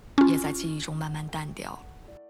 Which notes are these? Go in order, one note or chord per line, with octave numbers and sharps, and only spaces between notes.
C#4 F4